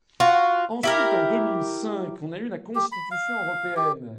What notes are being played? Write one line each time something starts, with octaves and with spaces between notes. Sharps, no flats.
F4 F#4
E4 G4 A#4
G4
B5
F5
G4